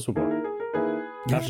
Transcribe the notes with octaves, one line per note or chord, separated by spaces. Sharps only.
D#3 A#3 E4 G#4
A#4
G#4
A#4
D#3 A#3 E4 G#4 B4
E4